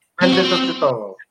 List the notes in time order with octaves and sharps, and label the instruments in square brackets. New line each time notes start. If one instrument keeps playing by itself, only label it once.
[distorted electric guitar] C4
F#4
C4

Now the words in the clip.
będę to cytował.